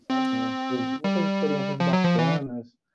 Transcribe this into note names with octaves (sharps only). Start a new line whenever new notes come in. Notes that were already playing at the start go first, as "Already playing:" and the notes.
C4
G3
F3
F#3
F3
E3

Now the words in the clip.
sabe? É. Muitas experiências bacanas,